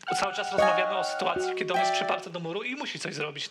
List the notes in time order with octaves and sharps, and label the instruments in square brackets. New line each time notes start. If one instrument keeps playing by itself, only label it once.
[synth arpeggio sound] F#5 G5 F6
[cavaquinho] C#5 F5 G#5 [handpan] D#5
[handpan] F#4
[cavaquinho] D5 E5 G5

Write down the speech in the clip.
cały czas rozmawiamy o sytuacji, kiedy on jest przyparty do muru i musi coś zrobić.